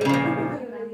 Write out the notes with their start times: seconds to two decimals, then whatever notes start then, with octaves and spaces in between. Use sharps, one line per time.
0.01 G3
0.05 C#3
0.09 F3
0.13 A#2